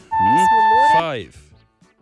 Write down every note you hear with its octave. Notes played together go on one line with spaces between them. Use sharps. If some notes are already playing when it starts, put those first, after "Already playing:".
A5